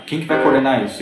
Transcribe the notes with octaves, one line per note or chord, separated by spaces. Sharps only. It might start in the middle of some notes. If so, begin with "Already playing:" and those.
C4 D#4 G4 C5